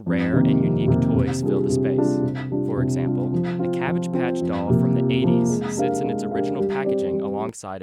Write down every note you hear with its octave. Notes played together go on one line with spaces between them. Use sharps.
F2
C3 D#3 A#3
F2
C3 D#3 A#3
C3
G3 D4 F4 G#4
C3
G3 D4 F4 G#4
C3
G3 D4 F4
C3
G3 D4 F4
F3
C4 F4 C5
F3
C4 F4 C5
F2
C3 F3 A#3
F2
C3 F3 A#3
G#3
D4 G4 A#4 F5
G#3
D4 G4 A#4 F5
G3
C4 G4 D5
G3